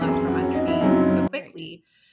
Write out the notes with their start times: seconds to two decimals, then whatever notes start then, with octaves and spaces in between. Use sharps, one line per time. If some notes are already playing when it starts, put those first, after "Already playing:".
0.01 F#2 E3 C4 G#4
0.14 G#4
0.28 F#4
0.41 C#4
0.55 D#4
0.68 E4
0.81 F#2 C#3 F#3 C4 D#4
0.95 C#4
1.08 C#4